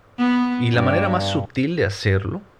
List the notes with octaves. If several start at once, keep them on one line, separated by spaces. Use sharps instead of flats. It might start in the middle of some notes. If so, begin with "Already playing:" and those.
B3
G2